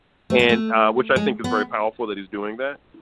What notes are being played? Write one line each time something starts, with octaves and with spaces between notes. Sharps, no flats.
A3
B3
A3
G#3
B3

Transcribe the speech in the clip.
and uh, which I think is very powerful that he's doing that.